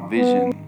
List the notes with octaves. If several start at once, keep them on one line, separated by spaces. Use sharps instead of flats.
B3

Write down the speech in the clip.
vision